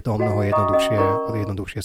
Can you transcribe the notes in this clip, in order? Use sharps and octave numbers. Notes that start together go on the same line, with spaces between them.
F4 F#4 D#5 F#5
D#5 E5 G5 A#5 C#6 D#6
C#4 D#5 F#5
C#4 E4 A#4 D5 A#5 C#6